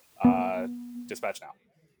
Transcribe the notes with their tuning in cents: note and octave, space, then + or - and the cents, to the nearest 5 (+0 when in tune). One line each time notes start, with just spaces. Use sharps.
B3 -30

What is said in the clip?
Uh, dispatch now.